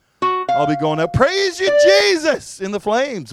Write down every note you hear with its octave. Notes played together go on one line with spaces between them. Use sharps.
F#4
F5
D5